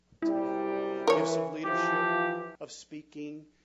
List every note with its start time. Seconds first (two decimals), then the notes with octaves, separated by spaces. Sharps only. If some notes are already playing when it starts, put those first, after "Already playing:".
0.22 F#2 C3 G3 E4
1.07 E3 A#4 C#5
1.64 E3 F3 G4